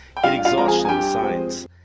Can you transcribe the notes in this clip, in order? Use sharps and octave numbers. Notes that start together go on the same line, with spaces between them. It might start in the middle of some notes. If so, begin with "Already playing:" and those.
G5
G2 F4 F5
F4 F5
F3 G#3 C4 A#5
G#4 G#5
G#5
G2 G4 G5
F3 G#3 C4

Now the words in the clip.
Heat exhaustion, the signs